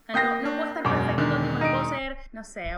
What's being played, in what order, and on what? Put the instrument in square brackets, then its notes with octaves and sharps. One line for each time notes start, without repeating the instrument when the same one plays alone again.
[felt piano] A#3 G5 A#6 [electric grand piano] D#6 G6 C7
[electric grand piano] D4
[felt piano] E1 D6 [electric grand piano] F#2 F#3
[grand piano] D3 [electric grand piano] D#3
[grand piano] D#4 D7